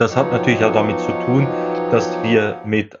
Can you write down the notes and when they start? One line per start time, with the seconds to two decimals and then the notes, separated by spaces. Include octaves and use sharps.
0.06 F3 F#3 B3 D#4 G4 C#5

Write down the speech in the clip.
das hat natürlich auch damit zu tun, dass wir mit